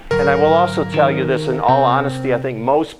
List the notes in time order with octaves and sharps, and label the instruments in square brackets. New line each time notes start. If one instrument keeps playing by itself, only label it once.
[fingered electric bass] G#2 D3 F#3 [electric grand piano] A#4
[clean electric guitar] D#3
[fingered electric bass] C3 [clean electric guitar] C4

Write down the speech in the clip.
And I will also tell you this in all honesty, I think most